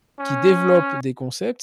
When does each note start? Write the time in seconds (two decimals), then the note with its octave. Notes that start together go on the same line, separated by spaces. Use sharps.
0.20 C#4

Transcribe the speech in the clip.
qui développe des concepts.